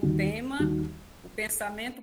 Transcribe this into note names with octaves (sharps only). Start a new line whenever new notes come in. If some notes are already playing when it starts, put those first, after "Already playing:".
D#2 D#3 G3 D#4 F#4
D#2 D#3 G3 D#4 F#4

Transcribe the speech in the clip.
o tema O Pensamento